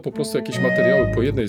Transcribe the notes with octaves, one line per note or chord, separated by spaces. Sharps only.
A3
B2 F#3 D#5
G#1